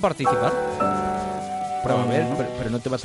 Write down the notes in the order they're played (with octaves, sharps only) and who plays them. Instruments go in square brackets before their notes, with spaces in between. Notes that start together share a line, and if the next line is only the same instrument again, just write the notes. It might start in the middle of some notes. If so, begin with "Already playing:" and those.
[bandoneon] D2 F#3 [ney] B4 [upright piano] G5 C#6 E6
[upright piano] G2 D5 E6 [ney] F#5
[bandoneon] B2